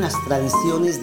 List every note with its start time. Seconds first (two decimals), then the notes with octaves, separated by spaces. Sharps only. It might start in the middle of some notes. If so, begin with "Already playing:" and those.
Already playing: F2 C#3 E3
0.14 C#6
0.53 G3 A#3 D4 F#4 A4 C6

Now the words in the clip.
las tradiciones